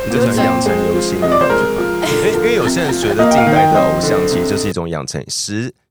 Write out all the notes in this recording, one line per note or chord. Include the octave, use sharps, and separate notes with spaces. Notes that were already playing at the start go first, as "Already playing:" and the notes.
Already playing: C5
A#2
C4
G#3
F3
C3 D#5
D5
C5
G#3 A#4
F3
D3
F3
C3
F3
A#3 D#5
G5
F5
D#3
G5
C4 D#5
D3
C3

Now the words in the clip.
你就喜欢养成游戏那种感觉吗？因为因为有些人觉得近代的偶像 其实就是一种养成实。